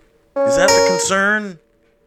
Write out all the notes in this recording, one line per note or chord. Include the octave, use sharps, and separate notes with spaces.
C#4
A#4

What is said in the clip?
is that the concern?